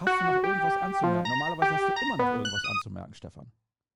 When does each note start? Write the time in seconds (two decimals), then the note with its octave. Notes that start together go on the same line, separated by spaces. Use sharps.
0.07 F#4
0.44 G4
1.03 F3
1.25 A#5
1.62 G4
1.96 A#5
2.19 B3
2.45 F#6
2.64 D#6